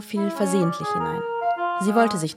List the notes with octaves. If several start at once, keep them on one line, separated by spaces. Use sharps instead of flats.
E4
C#4
D5
G#4
A#4
A#4
F5
F4
G#3